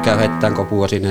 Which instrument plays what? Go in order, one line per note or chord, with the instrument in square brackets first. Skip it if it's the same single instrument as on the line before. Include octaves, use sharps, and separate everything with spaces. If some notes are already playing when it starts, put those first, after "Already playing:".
Already playing: [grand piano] E2